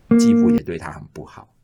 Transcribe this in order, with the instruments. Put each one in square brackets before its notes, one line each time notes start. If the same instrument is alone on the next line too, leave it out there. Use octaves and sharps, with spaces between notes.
[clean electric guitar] A#3